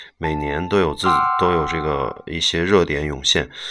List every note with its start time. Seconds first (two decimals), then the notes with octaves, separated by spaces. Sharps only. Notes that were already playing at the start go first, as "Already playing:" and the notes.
0.24 A5
1.04 F#5 G5 C6 D6 E6 F6